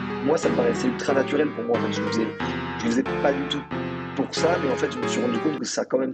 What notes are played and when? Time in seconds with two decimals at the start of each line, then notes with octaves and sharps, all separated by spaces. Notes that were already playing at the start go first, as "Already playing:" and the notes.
Already playing: E2 B2 G3
0.10 G#4
0.43 D#2 C#3 E3 G3 G#4
0.76 F#4
1.08 A2 F#3 G4
1.74 G#2 D#3 G3 A4
1.96 B4
2.07 A#4
2.40 E2 C3 F3
3.06 D2 D3 F3 A4
3.71 E2 C3 F3
4.37 F#2 C#3 F3 G#4
4.70 G#4
4.97 A4
5.02 A2 F#3 G#4
5.35 G4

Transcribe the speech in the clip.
Moi, ça me paraissait ultra naturel pour moi. En fait, je le faisais, je le faisais pas du tout pour ça, mais en fait, je me suis rendu compte que ça a quand même